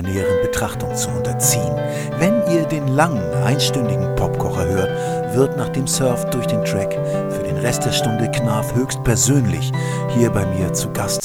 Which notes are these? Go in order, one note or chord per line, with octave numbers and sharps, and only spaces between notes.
C4 C5
B4
A3
C5
C4
C4
B2
A3
B2
B2
D3 C5
D3
A3 C5
D3
C4 D5
C4
C4
A3
C3
G3
B3
C3
B3 C5
G3
C3
B3
E3
E3
B3
B3
G5
E3 F#5
E3
B3
B3
C4
E3
G3
G3
C4 D5
E3
G3
E3
D3
G3
C4
D3
G3 F#5
E5
D3 F#5
D3 G5
D3
C3 B5
C4
C3
C3
C3
C3
C3
C3
E3 B5
G3
C4
G3
C4
E3
E3
G3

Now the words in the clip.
näheren Betrachtung zu unterziehen. Wenn ihr den langen, einstündigen Popkocher hört, wird nach dem Surf durch den Track für den Rest der Stunde Knaf höchstpersönlich hier bei mir zu Gast